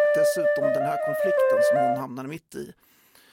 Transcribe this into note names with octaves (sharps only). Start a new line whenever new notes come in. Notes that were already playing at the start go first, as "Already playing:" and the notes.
Already playing: D5
D5
D#5
F5
D#5
D5
C5
D5
F5